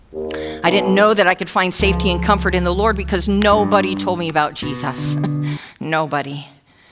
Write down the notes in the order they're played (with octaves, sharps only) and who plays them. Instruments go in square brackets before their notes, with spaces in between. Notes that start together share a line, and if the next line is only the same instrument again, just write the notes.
[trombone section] D#2
B1
[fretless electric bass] C#2 F3
G2
[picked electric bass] B2
[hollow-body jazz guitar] D3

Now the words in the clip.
I didn't know that I could find safety and comfort in the Lord because nobody told me about Jesus. nobody.